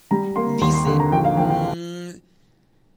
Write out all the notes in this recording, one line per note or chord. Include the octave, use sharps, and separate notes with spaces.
G3 A#5
A#3 C6
D#2 C6
C6
D3 C6
A#5
A#1 G5
F5
A#1 G5
G5